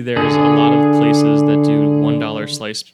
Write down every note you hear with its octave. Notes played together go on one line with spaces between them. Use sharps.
D3 G#4